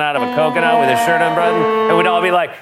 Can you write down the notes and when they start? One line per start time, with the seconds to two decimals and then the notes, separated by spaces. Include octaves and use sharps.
0.16 B3
0.57 A#3
1.39 A3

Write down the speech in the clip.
out of a coconut with his shirt unbuttoned, and we'd all be like,